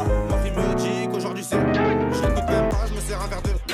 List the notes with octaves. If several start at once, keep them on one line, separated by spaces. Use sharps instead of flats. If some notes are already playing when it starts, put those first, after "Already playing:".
Already playing: G#2 E3 G#3
C5
D5
B2 F#3 A3
E2 C3 D#3 G#3 D5
D#5
G#4
A4
A#4
B4
D5
F5
C3 E3 A3 E5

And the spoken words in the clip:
Mon fils me dit qu'aujourd'hui c'est. Je l'écoute même pas, je me sers un verre de.